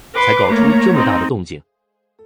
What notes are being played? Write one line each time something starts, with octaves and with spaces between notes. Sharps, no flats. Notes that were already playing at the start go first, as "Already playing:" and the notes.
B4 C6 D6
A3 A#3 C#5 A#5
C4 D#4 D#5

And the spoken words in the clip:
才搞出这么大的动静。